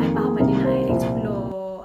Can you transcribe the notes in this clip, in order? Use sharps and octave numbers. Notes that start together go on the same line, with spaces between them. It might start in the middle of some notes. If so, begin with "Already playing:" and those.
Already playing: F2 D#3 A#3
G#4
C2 C3 D#3 G3 A#3 A#4
C5
C2 A#2 F3